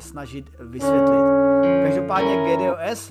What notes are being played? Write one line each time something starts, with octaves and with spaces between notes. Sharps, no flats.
D3 C#4
F3
C#4 E4 A#4